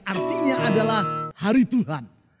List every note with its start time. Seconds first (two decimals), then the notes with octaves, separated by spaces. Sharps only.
0.14 B2 D4 E4 F#4
0.54 A#2 D#3
0.92 E6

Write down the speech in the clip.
artinya adalah hari Tuhan